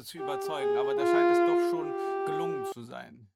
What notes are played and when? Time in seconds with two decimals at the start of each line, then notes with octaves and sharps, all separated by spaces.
0.18 G4
0.59 G#4
1.00 F4
1.81 G4